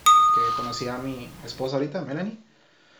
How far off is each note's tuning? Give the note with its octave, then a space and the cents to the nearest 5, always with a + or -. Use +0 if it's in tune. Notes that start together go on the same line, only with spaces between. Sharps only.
D#6 -15